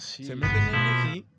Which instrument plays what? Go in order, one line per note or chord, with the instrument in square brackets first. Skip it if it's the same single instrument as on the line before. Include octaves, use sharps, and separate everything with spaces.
[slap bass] G1 G#2 C3 [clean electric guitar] B3
[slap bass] B2 [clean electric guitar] F3 E4